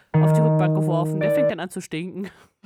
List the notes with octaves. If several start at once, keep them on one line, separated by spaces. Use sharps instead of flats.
D#3
D5